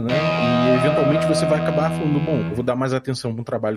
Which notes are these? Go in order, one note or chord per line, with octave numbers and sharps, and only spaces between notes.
E2 D#5